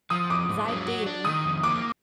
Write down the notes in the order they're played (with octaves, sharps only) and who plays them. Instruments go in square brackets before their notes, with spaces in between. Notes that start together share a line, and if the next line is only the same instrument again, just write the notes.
[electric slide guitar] F3 [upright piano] D#6
[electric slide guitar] F2 [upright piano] D6
[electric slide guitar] G#2
F#3
F#4
D4
[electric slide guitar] D#3 [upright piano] D#6
[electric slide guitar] F2
[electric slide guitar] A#3 [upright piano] D6